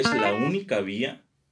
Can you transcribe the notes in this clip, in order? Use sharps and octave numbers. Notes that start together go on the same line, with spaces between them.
A#3
D4
A4
F4
F#4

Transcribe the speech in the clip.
es la única vía